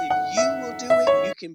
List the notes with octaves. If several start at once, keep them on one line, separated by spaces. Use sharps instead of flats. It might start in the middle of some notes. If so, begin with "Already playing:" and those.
Already playing: F#5
F#5
E5
E5
C#5